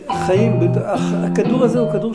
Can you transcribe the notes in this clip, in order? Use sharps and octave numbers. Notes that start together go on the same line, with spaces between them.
E2 F4 F#5 G5 B5
B1 B2 F3 G4 D5 D#5
F3 C4
D#3 E3 G#3 A#3 B3
D#3 D#5